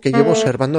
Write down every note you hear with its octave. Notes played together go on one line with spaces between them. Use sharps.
A#3
A3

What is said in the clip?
que llevo observando